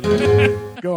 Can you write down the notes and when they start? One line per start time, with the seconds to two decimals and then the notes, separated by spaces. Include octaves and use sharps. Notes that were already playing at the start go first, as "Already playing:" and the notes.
0.04 G#3
0.11 A2
0.18 A#2
0.25 G#2